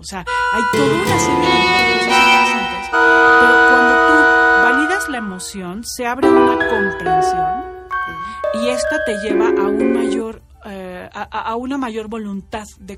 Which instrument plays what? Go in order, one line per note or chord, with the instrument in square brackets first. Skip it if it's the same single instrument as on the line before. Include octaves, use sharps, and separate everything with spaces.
[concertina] B4 F6
[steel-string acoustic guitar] C#3 A3 [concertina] C6
[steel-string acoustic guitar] F2 E3 F3 [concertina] B3
[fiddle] F#4
[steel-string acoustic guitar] A#2
[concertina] B3 B4 A#5 [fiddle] G5 E6
[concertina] E4 A#4 F#5 D#6 F#6
[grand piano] E4 G4
B4
G#6
F#4
[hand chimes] C#6 G6
D5 D#5
G6 G#6
C#4 F4 F#4 G#4
C#4 F#4 G4 C5